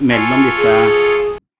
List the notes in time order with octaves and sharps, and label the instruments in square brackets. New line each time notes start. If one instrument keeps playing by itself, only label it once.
[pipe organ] F4 A4 C#5 [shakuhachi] G#5
[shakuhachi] G#4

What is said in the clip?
mellom disse,